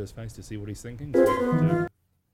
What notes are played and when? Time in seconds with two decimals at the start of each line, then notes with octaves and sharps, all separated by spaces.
1.14 C4 F4 G#4 B4
1.27 B4 C6
1.39 B3
1.52 D#3 E3
1.67 F4